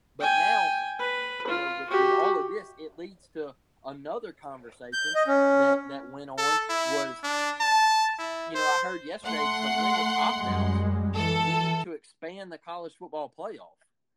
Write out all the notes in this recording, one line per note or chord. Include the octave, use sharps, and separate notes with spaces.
G5 G#5
B4
F4
F#4 G4
G6
D#5
C#4
A4
E4
D4
A5
E4
C5
A3 F#5 C6
F#2 G3 G#3
E3 A4